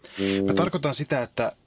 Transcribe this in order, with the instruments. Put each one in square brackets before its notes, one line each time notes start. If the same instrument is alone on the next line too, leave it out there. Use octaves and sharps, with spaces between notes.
[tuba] G2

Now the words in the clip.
Mä tarkoitan sitä, että,